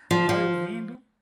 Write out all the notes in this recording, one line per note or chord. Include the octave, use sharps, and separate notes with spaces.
F3
F3